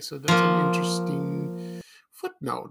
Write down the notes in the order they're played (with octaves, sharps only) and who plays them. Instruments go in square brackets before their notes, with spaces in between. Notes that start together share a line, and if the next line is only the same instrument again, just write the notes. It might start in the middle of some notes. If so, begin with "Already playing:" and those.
[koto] F3 A#3